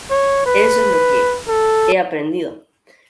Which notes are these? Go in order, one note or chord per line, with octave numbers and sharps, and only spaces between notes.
C#5
B4
A4